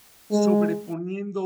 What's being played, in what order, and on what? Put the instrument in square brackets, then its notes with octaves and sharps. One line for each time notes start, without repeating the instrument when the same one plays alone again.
[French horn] G#3